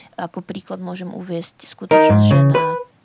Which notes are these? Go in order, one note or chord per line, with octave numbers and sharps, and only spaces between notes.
D#4 A#4
G#2
C#3
B4